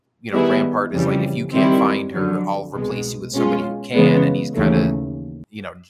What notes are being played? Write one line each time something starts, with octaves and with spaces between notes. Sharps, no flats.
D#3 G3 B3 E4 G#4
F2 C#3 E3 G3
D#3 G3 C4 E4
F2 D3 F#3
C2 B2 G#3
B2 G#3 C#4 F4
C#3 E3 G#3 B3
D#2 C#3 E3 A3